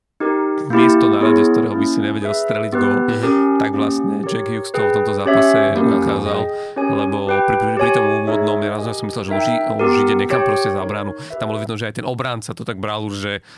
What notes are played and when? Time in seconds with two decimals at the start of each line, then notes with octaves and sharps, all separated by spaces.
0.20 D#4 G4 A#4
0.70 A#3 E4 G4
1.21 B3 E4 G#4 C#5
1.72 A#3 C#4 E4
2.22 G#4 B4 E5
2.72 B3 G4 B4
3.23 C#4 G4 A#4
3.74 A#3 C#4 G4
4.24 G4 A#4 C#5
4.74 G#4 B4 G5
5.25 C#4 G4 C#5 E5
5.75 A#3 C#4 G4 A#4
6.26 G#4 D#5 G5
6.76 C#4 G4 A#4 C#5 G#5
7.27 G4 B4 G5
7.77 G4 C#5 G#5
8.27 D#4 G#4 C#5 E5
8.78 G4 A#4 D#5 G#5
9.28 D#4 A#4 E5 G5
9.79 B3 G4 A#4
10.30 G4 C#5 G5
10.80 D#4 A#4 C#5
11.30 G4 B4 E5